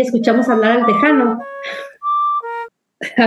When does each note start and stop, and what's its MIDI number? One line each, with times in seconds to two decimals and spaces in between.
0.22 0.46 75
0.48 0.74 87
0.80 1.06 86
1.07 1.32 69
1.39 1.86 73
2.03 2.41 86
2.42 2.62 70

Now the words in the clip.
escuchamos hablar al tejano. A